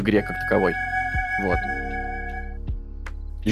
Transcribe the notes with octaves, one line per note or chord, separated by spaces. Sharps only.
F#5 G#6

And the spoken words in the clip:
игре как таковой. Вот. И